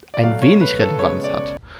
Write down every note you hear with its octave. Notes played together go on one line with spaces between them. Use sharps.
D5
B2 F#3 A3 F5
C#5
B4
A4
C#3 G#3 B3 C#5
D5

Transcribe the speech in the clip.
ein wenig Relevanz hat.